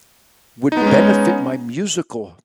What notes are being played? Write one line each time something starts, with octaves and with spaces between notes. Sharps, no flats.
G#3 B3 C#4 D#4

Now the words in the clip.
would benefit my musical